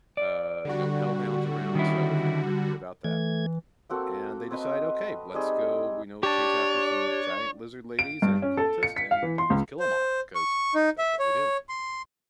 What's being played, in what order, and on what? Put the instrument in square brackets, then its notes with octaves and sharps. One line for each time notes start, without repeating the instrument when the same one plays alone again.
[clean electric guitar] D5
[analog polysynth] D3 G3 F#4
[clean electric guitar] D#3 C#4 E4
[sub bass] E3 [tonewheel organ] A3 G#6
[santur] A#3 C4 F#4 A4
C4 B4 D#5 A5
G3 C4 D#4 G#4
[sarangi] D4 [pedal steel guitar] G4 A5 [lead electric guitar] C#5
[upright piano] D7
G2
C#4
A4
C#7
B6
F5
E3
C6
C#2
[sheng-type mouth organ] C5
C#6
D#4
E5
C#5
C6